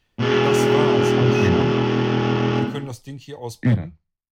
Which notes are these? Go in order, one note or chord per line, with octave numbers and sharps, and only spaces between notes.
B2 G#3